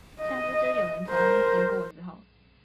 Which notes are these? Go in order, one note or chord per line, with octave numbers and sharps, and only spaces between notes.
D#5
A#4 C5